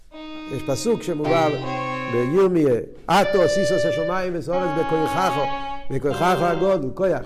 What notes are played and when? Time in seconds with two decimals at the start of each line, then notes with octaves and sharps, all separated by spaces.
0.13 D#4
1.24 C3 D#4 F4 G4 G5
1.63 C4 C#5
3.23 D5
4.53 C#4
6.10 F#3 G3 C5 F5